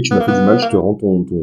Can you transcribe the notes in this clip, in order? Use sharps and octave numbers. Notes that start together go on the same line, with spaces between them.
B3
A#3
B3
A#3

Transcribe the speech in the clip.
Tu m'as fait du mal, je te rends ton